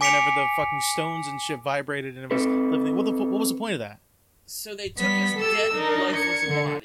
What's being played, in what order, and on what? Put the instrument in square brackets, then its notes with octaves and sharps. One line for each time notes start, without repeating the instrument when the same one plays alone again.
[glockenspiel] G#5 D6 B6 C#7 D7 F7
[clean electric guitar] C4 A4 B4
[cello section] G3 [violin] B3 B6
[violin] G4 E6 [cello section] A4
[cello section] D4 A#4 [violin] D#4
[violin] G#6 C#7
[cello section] D3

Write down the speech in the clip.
Whenever the fucking stones and shit vibrated and it was living, what the what was the point of that? So they took his dead, lifeless body.